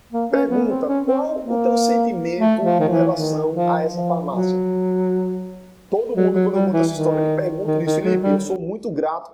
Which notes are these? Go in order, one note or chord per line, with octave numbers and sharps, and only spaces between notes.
A#3
C#4
B3
C4
C#4
C4
A#3
A3
F3
D#3
E3
D#3
F3
F3
F#3
F#3
F#3
G3
E3
D#3
D#3
D#3
F#3
G3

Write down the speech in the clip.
Pergunta: qual o teu sentimento com relação a essa farmácia? Todo mundo, quando eu conto essa história, que pergunta diz: Felipe, eu sou muito grato